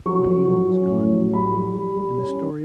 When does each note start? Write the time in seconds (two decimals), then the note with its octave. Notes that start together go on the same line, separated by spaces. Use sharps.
0.06 F#3 C#6
0.27 F#3
0.47 F#3
0.70 C#4
0.90 A2
1.12 F#3
1.33 G3 B5
1.54 G3
1.75 G3
1.97 G3
2.18 C#4